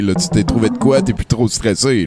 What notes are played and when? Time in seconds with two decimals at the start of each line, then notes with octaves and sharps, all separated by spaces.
0.16 F3
0.32 E3
0.48 C4
0.64 B3
0.81 A3
0.97 G3